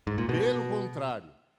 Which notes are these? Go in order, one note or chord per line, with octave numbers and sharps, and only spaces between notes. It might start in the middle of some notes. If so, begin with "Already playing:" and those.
G#2
A#2
B2